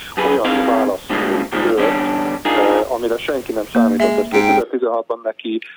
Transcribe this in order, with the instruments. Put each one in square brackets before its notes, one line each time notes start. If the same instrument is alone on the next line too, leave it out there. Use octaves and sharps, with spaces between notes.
[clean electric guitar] F#2 G4 G#4 B4
C4 E4 G#4 A#4 F5
A2 D3 F3 G3 G#3 A#3
A#2 D#3 F3 G3 G#3
E2 D3 G3 C#4 D4
D4 D#4 F4 G#4 A#4
[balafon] A#3
[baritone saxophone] G#3 [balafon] E5
[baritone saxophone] G#2 [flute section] G5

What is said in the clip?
olyan választói kört, eh, amire senki nem számított. Ez 2016-ban neki